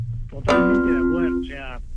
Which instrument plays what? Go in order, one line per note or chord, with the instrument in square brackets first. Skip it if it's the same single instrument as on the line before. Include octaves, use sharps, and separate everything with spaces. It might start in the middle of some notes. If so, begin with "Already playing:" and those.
[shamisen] B3 D5 [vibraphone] C4 F4